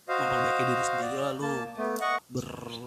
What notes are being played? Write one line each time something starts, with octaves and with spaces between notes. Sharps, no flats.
F#4 C5 D#5 F5
D5
A#3 A5
A3 B3
D#5 F#5 C#6